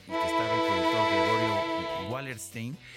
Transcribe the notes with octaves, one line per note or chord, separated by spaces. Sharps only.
E4 A4 B4